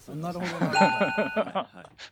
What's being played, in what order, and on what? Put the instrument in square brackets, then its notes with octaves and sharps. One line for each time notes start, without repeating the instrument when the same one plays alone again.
[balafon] G#4 G5 A5 [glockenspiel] F#6 D#7 F7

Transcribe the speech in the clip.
そういうなるほど、話なるほど。はいは